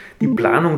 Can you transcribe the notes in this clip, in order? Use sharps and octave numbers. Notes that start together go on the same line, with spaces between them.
A3
C4
A3
F4